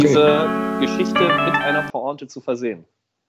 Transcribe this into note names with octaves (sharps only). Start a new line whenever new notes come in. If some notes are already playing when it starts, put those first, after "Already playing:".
Already playing: C#3 G3 C#4
F#3 A3 C#4
D3 G3 C#4 D5
D5
E5
A5
G5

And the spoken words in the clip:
diese Geschichte mit einer Pointe zu versehen.